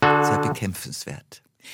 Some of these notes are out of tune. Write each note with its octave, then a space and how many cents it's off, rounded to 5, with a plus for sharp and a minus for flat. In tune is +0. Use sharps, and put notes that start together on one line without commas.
D3 +0 F#4 -20 A4 -40